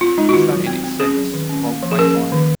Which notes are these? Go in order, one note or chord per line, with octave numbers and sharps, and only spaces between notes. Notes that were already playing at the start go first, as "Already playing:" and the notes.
C4 F4
G#3 D#4
F#4
D#3 F4
F#3
C4
C4
C#4 G#4
F#3
D#3
C#4
A#3
F3
G#4
C#4 A#4
A#3
D#3